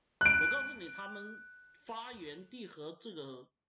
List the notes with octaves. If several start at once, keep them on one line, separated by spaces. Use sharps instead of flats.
F#6 D7